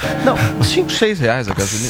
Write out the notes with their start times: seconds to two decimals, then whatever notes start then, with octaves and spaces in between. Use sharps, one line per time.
0.02 F2 A2 D3 F#3 C#4 D#4